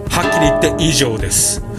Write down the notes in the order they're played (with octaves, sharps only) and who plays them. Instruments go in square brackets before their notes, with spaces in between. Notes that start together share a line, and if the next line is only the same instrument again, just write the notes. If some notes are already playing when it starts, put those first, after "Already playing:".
[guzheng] D4 E4 G4 G#4 A5